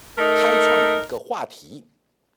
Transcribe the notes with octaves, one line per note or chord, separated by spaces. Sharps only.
A3 D#4 A#4